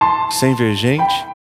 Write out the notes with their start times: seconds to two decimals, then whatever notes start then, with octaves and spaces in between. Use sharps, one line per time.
0.01 A5 C6
0.98 G5 B5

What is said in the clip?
sem ver gente,